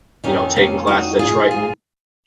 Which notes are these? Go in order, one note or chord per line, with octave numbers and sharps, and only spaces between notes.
F2 D#3 A#3 C#4
A#3 C#4
D#4 F#4
F4 G#4
F4 G#4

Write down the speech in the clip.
you know, taking classes at Triton,